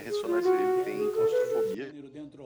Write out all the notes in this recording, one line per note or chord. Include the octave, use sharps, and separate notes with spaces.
G#4
F4
F#4
G#4
A4
B4
A4